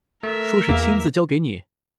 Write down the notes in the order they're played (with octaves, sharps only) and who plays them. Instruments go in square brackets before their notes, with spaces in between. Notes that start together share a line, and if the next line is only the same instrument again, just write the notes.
[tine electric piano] A3 [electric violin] A#4 E5
[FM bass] E2 [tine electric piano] E3 [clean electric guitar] A#3